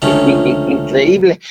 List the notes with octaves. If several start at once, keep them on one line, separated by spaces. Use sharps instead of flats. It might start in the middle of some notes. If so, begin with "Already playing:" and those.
C#2 D3 D#3 F3 A3 C#4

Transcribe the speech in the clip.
increíble.